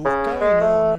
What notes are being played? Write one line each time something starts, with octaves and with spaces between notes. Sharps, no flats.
C#3
G#3
A3